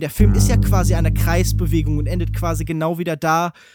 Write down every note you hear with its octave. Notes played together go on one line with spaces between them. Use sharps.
G#1 G2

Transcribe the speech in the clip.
Der Film ist ja quasi eine Kreisbewegung und endet quasi genau wieder da,